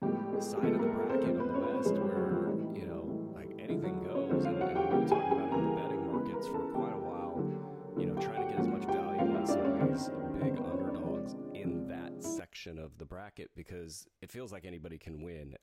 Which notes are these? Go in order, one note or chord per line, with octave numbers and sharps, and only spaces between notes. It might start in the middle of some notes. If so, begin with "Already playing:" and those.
A2 F3 G3 G#3 B3 G4
G#3 G#4
G#4
A2 F3 G#3 A3 B3 A4
A#3 A#4
C4 C5
G#2 F3 G#3 C4 C5
B3 B4
C#4 C#5
B4
C4 C5
G#2 F3 G#3 G#4
G3 G4
F#3 F#4
F3 F4
A2 E3 G3 D#4
A2 E3 G3
D3 F3 G#3 E4
F#3 F#4
C#4 C#5
D3 F3 G#3 C4 C5
F4 F5
F#4 F#5
G4 G5
C#3 E3 G3 A#3 G4 G5
G#4 G#5
G#4 G#5
C#3 E3 G3 A#3 A#4 A#5
C#3 E3 G#3 B3 B4 B5
A#4 A#5
A4 A5
C#3 E3 G#3 B3 G4 G5
D3 F#3 A#3
D3 F#3 A#3
G4 G5
F#4 F#5
G#2 F3 A#3 C#4 F#4 F#5
G4 G5
G#2 F3 A#3 C#4 F4 F5
E4 E5
D4 D5
D5
C#4 C#5
F#2 D#3 G#3 B3 C4 C5
F#2 D#3 G#3 B3 C4 C5
B3 B4
C#4 C#5
D4 D5
C3 F3 G#3
C3 F3 G#3
E4